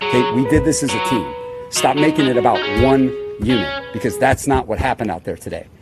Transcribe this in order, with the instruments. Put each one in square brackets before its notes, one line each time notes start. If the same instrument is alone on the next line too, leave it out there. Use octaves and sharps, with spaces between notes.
[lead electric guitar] F#3 [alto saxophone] G#4
[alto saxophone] B4
[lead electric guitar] F#3 [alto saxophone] B4
[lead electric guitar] D#3 [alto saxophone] F#4
[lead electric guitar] F#3
[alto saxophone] D#4
[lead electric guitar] G#3
[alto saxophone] F#4
[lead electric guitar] D#4 [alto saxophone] F#4
[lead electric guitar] C#4 [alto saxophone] G#4
[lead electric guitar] C#4
[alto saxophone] B4
B4
G#4